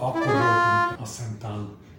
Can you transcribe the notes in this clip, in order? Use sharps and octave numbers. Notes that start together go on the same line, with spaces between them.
E4
D5
G#4
C#4
F4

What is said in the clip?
Akkor voltunk azt hiszem talán